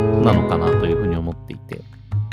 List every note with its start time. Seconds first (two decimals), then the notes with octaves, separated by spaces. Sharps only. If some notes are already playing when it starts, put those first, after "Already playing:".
Already playing: A2 G#4
0.29 B2 G#3
0.67 G#4